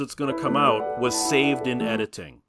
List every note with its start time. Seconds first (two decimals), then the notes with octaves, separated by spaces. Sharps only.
0.23 A4
0.29 E4 B4
0.46 A3 B4
0.54 A4 D5
0.68 A4
0.80 D5 F#5
0.86 A4
1.05 E4 B5
1.13 A5
1.21 F#5
1.24 E4 E5 A5
1.43 A4 D5 F#5
1.61 A4
1.80 A3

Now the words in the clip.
it's going to come out, was saved in editing.